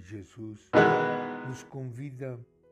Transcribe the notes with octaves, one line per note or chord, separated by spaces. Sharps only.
B2 D#3 E3 G#3 B3